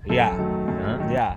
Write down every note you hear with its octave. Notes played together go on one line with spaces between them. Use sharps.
F#2 A4
D#3 F#3 A3
F#2
D#3 F#3 A3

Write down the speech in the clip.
Yeah. hã? Yeah.